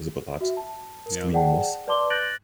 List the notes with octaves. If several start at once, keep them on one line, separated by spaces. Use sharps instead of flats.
F#4 E5
A5
A#4
G#4 C5 D5 F#5 G5 A5
B4 D5 A5 C6 D6 G7
F#6 G6 A6 A#6 D7 F#7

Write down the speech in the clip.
separat Ja. streamen muss.